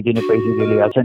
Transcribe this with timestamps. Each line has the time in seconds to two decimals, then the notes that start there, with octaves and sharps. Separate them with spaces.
0.16 D4 F#4
0.60 F4 A#4 D#5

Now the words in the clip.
त्याने पैसे दिले असं